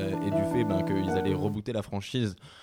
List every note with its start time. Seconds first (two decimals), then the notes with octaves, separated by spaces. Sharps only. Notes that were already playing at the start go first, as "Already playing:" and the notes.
Already playing: E3
0.13 D4
0.31 E3 E5
0.51 D4
0.70 E3 E5
0.89 D4
1.08 A#3 F#5
1.28 D3